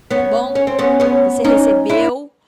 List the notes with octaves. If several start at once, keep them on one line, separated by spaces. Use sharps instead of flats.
B3 C#4
C#4
C4
B3 C#4
B3 C#4
C#4 D#4
D4 E4